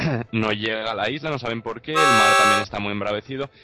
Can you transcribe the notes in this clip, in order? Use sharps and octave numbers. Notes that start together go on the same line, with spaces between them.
G4 C#5 E6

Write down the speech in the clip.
no llega a la isla, no saben por qué, el mar también está muy embravecido.